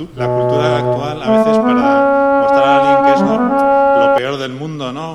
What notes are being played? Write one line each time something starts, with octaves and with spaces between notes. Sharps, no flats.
B2
A3
A3
B3
C#4
G3
A3
B3
C#4